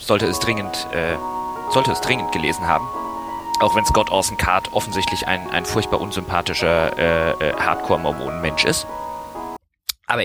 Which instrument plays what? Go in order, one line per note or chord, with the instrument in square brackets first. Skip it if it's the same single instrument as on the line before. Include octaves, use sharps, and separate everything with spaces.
[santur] G#3 B3 E4
C#5
D#5
F#5
F#3 B3 D#4 C#5
A#4
G#4
E5
F#5
G#3 B3 D#4 G#5
A#5
B5
C#6
A#3 C#4 E4 B5
B5
A#5
B5
A#5
A#3 D#4
A#3 D#4 A#5
G#5
G#5
F#5
E5
F#4
G#4
G#3 D#4
F#3 B3 D#4 D#5
C#5
G#3 C#4 E4 D#5
F#5
F#5
G#5
E5
E5
D#5
A#3 D#4 C#5
B4
G#3 B3 E4 G#4